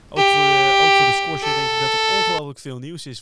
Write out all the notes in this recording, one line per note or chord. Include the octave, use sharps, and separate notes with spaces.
G4
A4